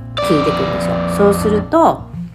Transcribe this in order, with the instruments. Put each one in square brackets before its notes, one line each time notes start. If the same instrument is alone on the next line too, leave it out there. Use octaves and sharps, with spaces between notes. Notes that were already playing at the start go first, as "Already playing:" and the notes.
[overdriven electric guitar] F2 D5